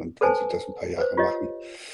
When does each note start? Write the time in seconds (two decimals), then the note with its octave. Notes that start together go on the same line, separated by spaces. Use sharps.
0.21 A4 B4 C5 G#5 A5
0.98 B4 C5
1.17 F4 G4 C#5 D#5